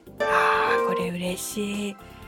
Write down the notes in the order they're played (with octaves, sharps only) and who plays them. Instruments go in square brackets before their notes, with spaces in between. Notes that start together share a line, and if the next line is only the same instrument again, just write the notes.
[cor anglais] A4 [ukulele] D5 [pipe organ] G5 D6
[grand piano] A#3 [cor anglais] C5